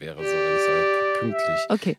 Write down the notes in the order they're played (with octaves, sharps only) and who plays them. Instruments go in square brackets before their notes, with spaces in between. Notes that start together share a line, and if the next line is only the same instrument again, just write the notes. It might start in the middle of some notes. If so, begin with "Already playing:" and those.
[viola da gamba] G4 [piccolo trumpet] D5
[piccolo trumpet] E5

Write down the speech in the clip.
wäre, so wenn ich sage pünktlich. Okay.